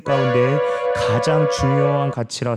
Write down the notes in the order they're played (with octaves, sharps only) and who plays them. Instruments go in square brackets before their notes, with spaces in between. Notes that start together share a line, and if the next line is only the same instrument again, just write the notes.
[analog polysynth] B4 C#5 D5 F5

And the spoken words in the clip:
가운데 가장 중요한 가치라